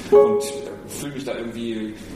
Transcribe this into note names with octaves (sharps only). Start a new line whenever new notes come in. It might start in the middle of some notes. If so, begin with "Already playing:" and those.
G#4 C#5